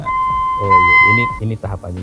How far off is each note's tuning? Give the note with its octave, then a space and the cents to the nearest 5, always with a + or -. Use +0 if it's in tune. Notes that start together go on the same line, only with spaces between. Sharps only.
C6 -20
C6 -30